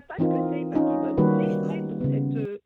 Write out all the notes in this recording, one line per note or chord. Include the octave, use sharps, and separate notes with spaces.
E3 C4 D#4 F4 A#4
C#4 D#4 F4
D#3 G3 A#3 F#4 G4 B4
C#3 B3